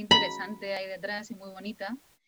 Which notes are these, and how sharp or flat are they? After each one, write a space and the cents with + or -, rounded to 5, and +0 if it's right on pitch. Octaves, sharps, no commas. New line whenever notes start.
B5 -10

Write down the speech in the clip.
interesante ahí detrás y muy bonita,